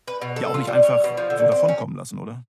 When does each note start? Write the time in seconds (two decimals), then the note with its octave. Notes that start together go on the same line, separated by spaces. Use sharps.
0.08 B4
0.22 B2
0.36 A4
0.54 F4
0.67 G3
0.83 C#5
1.04 B2
1.17 F3
1.30 D3
1.52 C4
1.68 C#4